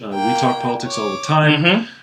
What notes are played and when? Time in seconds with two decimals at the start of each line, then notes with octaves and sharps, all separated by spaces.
0.14 A#3 G5
0.86 C#5 D6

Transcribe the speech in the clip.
Uh, we talk politics all the time, Mhm.